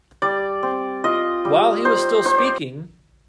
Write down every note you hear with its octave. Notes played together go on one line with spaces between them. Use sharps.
G3 D5
C4
F4 D#5
G3
D#4 C5
D#4 C5
D5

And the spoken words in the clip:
While he was still speaking,